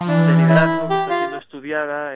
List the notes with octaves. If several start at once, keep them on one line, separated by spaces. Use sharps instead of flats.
F3
E3 D4
E4
G4
F4